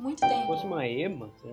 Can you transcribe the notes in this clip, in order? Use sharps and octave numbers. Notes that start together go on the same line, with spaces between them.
G5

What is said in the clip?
muito tempo. Se fosse uma ema, sei